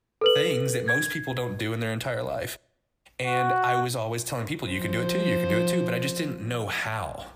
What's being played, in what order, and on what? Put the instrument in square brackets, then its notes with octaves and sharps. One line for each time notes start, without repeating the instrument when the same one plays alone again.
[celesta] A4 B4 F#7
G#6
[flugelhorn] F#4
[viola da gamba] F3 C5